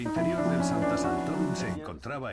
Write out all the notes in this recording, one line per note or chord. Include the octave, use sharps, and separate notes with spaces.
D#4
F2 E4
D4
F2
C#4
E3
D4
F#4
F#3